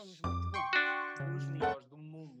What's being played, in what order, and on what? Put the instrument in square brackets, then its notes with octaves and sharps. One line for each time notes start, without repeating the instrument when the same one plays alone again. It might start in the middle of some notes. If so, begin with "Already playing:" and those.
[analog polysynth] F2 [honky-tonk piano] D6
[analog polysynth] G5 C6 C#6
[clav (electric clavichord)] D4 F#4
[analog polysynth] C#3
[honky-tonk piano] F1 A4 F#5